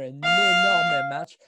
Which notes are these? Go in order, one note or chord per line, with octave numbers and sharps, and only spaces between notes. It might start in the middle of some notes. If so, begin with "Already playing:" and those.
F5